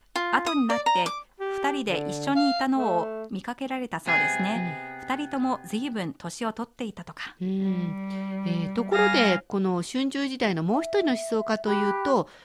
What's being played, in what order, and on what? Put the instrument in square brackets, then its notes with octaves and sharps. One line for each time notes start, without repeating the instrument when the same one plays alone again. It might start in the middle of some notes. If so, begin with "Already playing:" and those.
[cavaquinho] F4
D#6
D5
A#5
D6
[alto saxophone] G4
D3
F5
A3
[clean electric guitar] C3 B3 G#4
[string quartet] G3
G3 F5 G#5 A#6
[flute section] E5
G4 B5 F#6